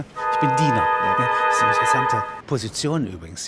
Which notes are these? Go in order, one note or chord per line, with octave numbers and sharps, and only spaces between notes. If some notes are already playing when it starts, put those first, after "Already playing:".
G#4 A#4 B4 D#5 A5